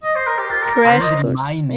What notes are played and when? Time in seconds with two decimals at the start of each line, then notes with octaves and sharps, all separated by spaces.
0.03 D#5
0.16 C5
0.27 A#4
0.38 G4
0.50 F4
0.63 A#4
0.75 A#4
0.88 C5
1.01 D#5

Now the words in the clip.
Crashkurs. Andere Meinung.